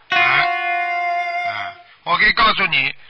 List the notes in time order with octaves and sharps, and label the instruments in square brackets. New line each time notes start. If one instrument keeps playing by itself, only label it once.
[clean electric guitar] F4 F#4 [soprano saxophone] F5